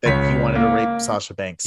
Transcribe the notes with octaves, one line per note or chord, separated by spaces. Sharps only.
C#2 C#5 B6
A#3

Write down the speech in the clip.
that he wanted to rape Sasha Banks.